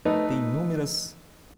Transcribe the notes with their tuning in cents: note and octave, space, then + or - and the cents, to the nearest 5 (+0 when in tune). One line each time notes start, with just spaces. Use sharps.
A3 +0 D#4 +0 B4 +0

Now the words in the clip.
tem inúmeras